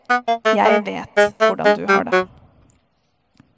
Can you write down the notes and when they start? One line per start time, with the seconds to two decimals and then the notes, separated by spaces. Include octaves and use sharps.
0.10 B3
0.27 A#3
0.45 A3
0.64 A3
0.69 G#3
1.17 G#3
1.41 A3
1.64 G#3
1.88 G3
2.12 F#3